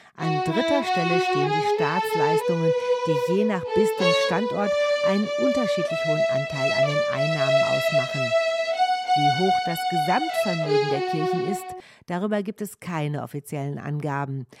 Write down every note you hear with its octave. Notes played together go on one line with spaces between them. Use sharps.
F#4
E4
F#4
G#4
A4
B4
A4
C#5
B4
D5
D5
E5
E5
D5
E5
E5
F#5
F#5
F#5
E5
G#4
F#4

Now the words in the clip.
An dritter Stelle stehen die Staatsleistungen, die je nach Bistumsstandort einen unterschiedlich hohen Anteil an den Einnahmen ausmachen. Wie hoch das Gesamtvermögen der Kirchen ist, darüber gibt es keine offiziellen Angaben.